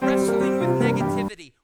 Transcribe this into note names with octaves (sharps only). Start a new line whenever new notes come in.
G3 C4 C5
G3
A#3 A#4
C4 G4
C3 F4
G2 A#3 A#4
G2 G4